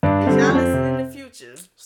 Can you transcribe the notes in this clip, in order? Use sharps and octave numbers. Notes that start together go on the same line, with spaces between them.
G2 D4
D3 G3 C4
C#4
F2
C4
C3